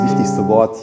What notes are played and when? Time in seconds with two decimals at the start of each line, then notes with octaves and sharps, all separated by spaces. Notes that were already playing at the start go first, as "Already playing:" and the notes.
Already playing: G3
0.09 C#3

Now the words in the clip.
wichtigste Wort